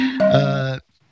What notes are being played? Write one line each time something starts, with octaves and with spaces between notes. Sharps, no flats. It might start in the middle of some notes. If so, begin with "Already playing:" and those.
Already playing: C4
G3 D#5